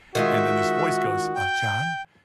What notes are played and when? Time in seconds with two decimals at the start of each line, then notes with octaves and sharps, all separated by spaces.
0.15 D#3 G#3 F4 F#4 E5
1.35 G5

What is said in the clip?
and then this voice goes, uh, "John,